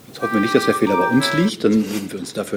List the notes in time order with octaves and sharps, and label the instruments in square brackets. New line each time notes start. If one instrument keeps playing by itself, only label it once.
[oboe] G4 [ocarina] D6
[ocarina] A#5 [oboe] D6
[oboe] G5
[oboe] E4 [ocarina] C#5